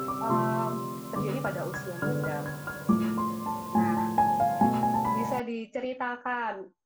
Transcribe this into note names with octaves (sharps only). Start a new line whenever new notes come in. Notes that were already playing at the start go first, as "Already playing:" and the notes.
Already playing: C3 E6
D6
C3 F3 A3 C6
D3 G#3 B3 D6
F6
G#6
D3 G#3 B3 F6
F6
G#6
F6
A2 F3 A3 D6
C6
A5
A2 F3 A3 G#5
A5
G#5
F5
B2 A3 G#5
G#5
A5
B5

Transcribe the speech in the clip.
um, terjadi pada usia muda. Nah, bisa diceritakan.